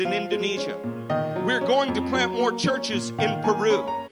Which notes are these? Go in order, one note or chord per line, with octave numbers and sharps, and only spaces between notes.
F3 F5
G#3
C#4
A#2
D#3 D#5
F#3
C#4
F2
F#3
A#3
C#4
A#2
D#3 F5
A#3 G#5
C#4 B5
A#5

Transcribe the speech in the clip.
in Indonesia. We're going to plant more churches in Peru.